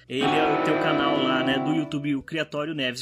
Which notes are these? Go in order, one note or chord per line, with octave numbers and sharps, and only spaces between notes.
D#3 C4 D4 E4 F#4